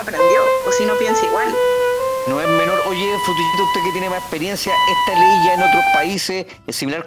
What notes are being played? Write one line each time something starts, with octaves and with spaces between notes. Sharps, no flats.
C5
B4
A4
B4
C5
D5
B5
B5
A5
G5